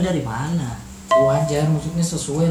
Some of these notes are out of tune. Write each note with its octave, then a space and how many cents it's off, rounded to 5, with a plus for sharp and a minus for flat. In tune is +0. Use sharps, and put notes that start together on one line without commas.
E5 +0 C6 +0